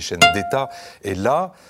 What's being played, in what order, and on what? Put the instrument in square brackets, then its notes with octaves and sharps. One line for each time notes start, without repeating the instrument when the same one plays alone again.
[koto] F5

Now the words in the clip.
chaînes d'État. Et là,